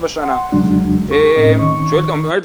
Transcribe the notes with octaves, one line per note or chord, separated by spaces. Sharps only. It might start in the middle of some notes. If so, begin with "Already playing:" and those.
F#5 C6
E2 C#3 F#3 G#3 D4
G#4 C#6
A2 C4 C#4 D#5
D#3 C#6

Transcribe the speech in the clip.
בשנה. אה, שואלת, אומרת